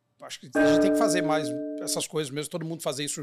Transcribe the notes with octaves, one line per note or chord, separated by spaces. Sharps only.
D4 A4 D#5 G6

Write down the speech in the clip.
acho que a gente tem que fazer mais essas coisas mesmo, todo mundo fazer isso